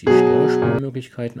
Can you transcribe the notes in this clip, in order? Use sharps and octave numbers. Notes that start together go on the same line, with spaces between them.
B2 F#3 G#4
A#2